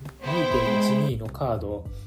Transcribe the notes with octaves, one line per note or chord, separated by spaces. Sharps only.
B3 E4 C5 G5
G#3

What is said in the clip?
2.12のカード